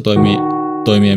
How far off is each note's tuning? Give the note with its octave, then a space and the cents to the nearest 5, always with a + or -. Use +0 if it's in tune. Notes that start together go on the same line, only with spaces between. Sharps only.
D#3 -15 F#4 +0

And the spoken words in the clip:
toimii, toimii